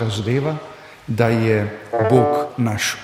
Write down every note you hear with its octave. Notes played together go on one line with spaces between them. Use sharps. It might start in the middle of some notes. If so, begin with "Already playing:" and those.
A#2
A2
A3
A#2
D3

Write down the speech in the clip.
razdeva, da je Bog naš